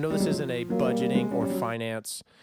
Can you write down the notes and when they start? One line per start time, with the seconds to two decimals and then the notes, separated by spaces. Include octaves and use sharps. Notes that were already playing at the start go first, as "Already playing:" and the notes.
0.10 G3 G#3
0.20 F#3
0.31 F3
0.70 F#3 A#3
0.86 G3
1.00 G3
1.15 G#3
1.31 G3 C#4
1.41 G3
1.50 F#3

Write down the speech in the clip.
know this isn't a budgeting or finance